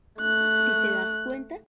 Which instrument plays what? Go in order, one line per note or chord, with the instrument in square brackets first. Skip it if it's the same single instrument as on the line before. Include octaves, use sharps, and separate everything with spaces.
[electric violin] A3 F#6